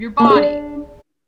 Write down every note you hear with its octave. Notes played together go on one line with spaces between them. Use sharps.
A#3
E5
G#4
D4